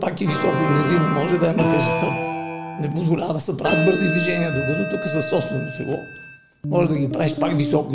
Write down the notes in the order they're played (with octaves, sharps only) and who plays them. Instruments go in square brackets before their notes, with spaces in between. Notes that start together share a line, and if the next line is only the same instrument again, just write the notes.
[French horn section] G2 C3 D#3 [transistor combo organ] F#3 G3 A#3 [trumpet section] C4
[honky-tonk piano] E3 B4 [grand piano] E4 [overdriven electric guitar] G5 A5
[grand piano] A3 D#4 G7 [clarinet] D#5 [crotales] G6 E7
[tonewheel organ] D3
C#4
D#4
D4
D4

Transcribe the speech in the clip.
пак и високо интензивна, може да има тежестта не позволява да се правят бързи движения, докато тук със собствено тегло може да ги правиш пак високо